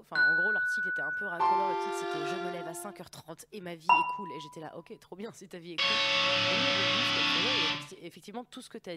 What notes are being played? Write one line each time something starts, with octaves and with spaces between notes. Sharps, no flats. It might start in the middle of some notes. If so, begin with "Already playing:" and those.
F#6
F4 G4 A5 C6
B5
D3 C#5